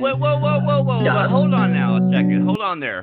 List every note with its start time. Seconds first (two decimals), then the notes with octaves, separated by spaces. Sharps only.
0.14 C3
0.43 F#3
0.71 C3
1.00 B3
1.30 F#3
1.58 B3
1.88 F#3
2.16 D4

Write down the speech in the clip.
whoa, whoa, whoa, whoa, whoa! But hold on now a second. Hold on there.